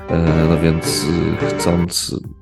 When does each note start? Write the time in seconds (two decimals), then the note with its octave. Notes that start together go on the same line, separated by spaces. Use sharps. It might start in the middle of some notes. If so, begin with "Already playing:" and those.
Already playing: G3
0.08 C4
0.27 D2 D3 G3 D#4
0.35 D4
0.44 C4
0.53 D4
0.84 D2 D3 G3
1.40 D2 D3 G3
1.59 A#4